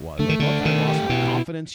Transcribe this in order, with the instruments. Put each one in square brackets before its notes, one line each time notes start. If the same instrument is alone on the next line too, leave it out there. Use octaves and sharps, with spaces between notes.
[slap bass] D3 [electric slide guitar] A3
[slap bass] D#3
[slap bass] D3 [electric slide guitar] D4
[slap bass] D#3 [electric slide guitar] A3
[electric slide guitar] G4
[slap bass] B2 [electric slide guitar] E4